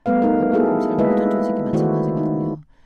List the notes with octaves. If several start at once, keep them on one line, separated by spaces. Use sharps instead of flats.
G3 A3 B3 B4 F5
A3 D#4 A#4
A3 E4 F#4 G#4 A4
G#3 A#3 E4 B4 D#5 E5
D#3 A3 E4 F#4 C5 D5
D#4